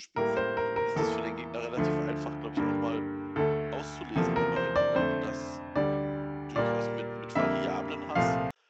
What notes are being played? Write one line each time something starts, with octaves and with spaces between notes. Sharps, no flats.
A2 G3 A#3 A#4
C5
A#4
A#4
E2 E3 A#3 A4
D2 D3 F3 A3
G2 D3 G3 A#3
D2 D3 A3 A4
E2 C3 F3 A#3 A4
A#4
C5
D5
F2 D3 A3 C5
D2 D3 G3 D5
A#2 G3 A#3 D5
F2 D3 G3 A#3 E5
C2 A#2 F3 A3 F5